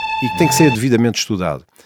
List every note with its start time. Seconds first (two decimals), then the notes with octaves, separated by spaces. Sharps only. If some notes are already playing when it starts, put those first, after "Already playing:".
Already playing: A5
0.34 F2 C3 F3 A5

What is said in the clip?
e que tem que ser devidamente estudado,